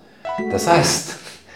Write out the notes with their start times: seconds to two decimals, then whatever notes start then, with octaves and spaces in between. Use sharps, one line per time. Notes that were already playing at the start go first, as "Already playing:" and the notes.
0.25 E5 F#5 B5
0.38 G#3 A3 F#4 B6
0.70 F2 F3